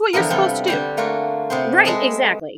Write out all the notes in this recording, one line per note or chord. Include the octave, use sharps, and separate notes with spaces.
D3 E3 F3 B3 A#4
C3 G3 B3 F4 A4
D3 G3 G4
A3 A#3 F4 F#4
C3 B3 C4 C5
G#3 A4 B4 D#5 E5 A5